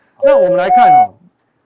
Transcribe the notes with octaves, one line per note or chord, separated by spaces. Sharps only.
C#5
F#5